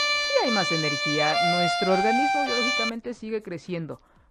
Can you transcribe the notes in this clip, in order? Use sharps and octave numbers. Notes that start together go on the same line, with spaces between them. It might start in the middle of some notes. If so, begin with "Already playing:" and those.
Already playing: D5
D5
F5
G5
D5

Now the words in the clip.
Sí hay más energía, nuestro organismo biológicamente sigue creciendo,